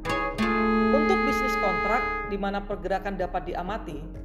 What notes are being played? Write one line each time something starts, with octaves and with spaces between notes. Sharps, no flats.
E3 G#4 C#5
A3 F4 G#4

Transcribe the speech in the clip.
Untuk bisnis kontrak, di mana pergerakan dapat diamati,